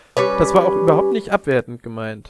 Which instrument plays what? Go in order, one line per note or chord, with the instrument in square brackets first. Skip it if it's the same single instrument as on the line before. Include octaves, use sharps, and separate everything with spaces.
[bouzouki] G3 C#4 B4